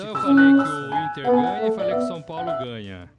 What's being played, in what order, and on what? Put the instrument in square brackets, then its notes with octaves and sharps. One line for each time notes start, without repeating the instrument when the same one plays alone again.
[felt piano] E6
[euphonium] C#4
[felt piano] F#6
E6
G#5
[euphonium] B3 [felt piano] F#5
[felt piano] G#5
F#5
[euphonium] A3
[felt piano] D5
[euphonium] B3 [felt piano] E5
[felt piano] F#5
E5